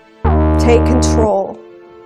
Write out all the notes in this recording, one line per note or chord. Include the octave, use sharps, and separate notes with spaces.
D#2